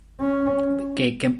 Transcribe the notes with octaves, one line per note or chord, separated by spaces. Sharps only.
C#4